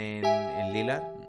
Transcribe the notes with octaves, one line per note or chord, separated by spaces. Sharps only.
G4 E5 G#5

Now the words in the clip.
en, en Lillard